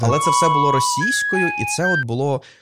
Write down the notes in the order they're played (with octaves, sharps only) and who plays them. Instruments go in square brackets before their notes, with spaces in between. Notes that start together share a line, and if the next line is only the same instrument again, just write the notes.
[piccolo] C#6
[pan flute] B5
[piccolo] G#6
[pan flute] G#5
[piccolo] G6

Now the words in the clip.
Але це все було російською, і це от було.